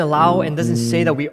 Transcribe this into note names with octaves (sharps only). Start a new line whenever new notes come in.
C2
A#2